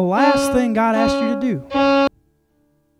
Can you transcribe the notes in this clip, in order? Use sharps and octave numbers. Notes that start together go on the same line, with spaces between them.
C#4
C#4
C#4